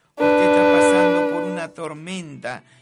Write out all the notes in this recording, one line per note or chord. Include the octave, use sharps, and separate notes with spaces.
D4 B4